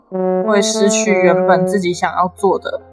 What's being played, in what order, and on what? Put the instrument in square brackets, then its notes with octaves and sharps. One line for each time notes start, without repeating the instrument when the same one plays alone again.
[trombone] F#3
A3
A3
F#3